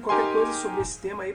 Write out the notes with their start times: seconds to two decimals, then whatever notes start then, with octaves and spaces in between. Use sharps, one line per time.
0.09 D#4 G4 A#4 G#5 C6